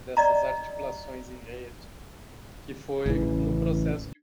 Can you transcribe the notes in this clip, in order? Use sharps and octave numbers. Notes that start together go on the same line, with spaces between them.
D5 D#5 A#5
A1 C#3 E3